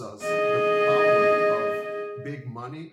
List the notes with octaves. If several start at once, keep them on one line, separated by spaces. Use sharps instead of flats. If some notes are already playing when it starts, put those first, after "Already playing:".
G#4 D#5